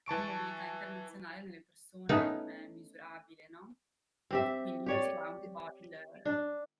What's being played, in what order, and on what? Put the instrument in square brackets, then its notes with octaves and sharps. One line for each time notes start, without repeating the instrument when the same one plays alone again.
[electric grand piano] E3 A5 C#6 D7
[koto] A3 B3 C#4 D#4
[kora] C4 G4 E5
G4 C#5 D5
D4